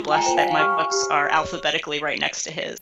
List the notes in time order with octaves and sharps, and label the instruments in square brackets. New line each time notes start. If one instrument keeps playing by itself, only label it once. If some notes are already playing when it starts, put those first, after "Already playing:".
Already playing: [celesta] F4
G#5
G5 A#5
C5
F5 G#5
G4 C#6 F6
G4
C#5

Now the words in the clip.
blessed that my books are alphabetically right next to his.